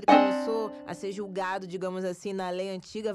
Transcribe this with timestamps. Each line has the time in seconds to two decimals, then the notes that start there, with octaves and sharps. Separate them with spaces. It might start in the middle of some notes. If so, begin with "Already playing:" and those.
0.08 C4 D4 D#5 F#5 G#5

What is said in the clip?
ele começou a ser julgado, digamos assim, na lei antiga,